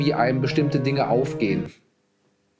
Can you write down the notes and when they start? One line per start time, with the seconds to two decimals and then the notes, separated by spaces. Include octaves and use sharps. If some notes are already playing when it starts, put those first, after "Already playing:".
Already playing: D#3
0.51 D#3
0.59 C#3
1.09 D#3
1.49 A#3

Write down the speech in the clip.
wie einem bestimmte Dinge aufgehen.